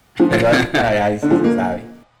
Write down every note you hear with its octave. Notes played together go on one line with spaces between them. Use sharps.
F3
D3
F3
A#3